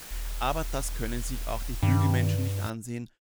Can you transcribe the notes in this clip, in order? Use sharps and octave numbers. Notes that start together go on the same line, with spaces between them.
D#1
G2 D#3